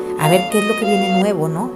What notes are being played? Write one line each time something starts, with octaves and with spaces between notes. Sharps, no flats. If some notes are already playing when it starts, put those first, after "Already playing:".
F5
D#5
F5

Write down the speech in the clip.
a ver qué es lo que viene nuevo, ¿no?